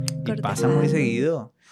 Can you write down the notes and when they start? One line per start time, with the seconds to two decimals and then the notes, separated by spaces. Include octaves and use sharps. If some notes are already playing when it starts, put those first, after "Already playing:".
Already playing: C3 D#3 C4
0.57 G3 C4 F4 A#4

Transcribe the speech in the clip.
Y pasa muy seguido.